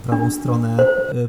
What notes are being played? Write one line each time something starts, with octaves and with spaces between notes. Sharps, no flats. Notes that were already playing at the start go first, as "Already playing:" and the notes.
D4
C5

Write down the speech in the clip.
prawą stronę e,